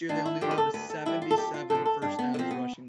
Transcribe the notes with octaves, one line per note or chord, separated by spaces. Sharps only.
D2 D4
E4
D3 F3 G4
B4
A4
D2 B4
A4
D3 G3 E4
F4
A4
F2 G4
F4
D3 F3 A4
A4
G2 D4
B3
D3
F3 C4
B3